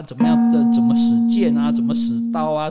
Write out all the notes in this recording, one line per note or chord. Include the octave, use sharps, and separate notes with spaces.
A#3 F#5